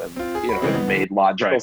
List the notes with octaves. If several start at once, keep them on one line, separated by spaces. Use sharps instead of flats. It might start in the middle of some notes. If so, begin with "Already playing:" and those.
C4 F4
G#4
F#4 B5
C#3 E3 G3 G#3 C4
B3
D3 E3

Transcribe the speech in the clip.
and you know, it made logical right.